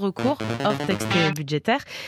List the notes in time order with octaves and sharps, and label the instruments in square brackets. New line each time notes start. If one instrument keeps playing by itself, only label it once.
[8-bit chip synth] A#2
A2
A#2
C#3
C#3
D3
G#2
A2
[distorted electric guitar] G3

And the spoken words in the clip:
recours hors texte budgétaire.